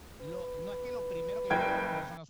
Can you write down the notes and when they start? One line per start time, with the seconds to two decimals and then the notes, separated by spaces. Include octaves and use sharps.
0.22 B4
1.50 F#1 G5 G#6